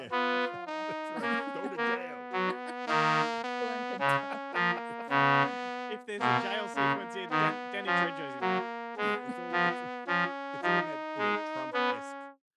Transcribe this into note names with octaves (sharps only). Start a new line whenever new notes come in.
B3 F4
D#4
A#3 C#4
A#3 B3
F#3
D#3 A#3
B3
C#3 C#4
F3 A#3
C#3 B3
B2 A#3
C#3 A#3
D#3 B3
F3 C#4
F#3 A#3
G#3 B3
F3
F3 C#4
F3 D#4
G#3
B3 C#4